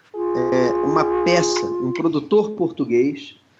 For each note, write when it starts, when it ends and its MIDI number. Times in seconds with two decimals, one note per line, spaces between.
0.15 1.97 65
0.15 1.83 68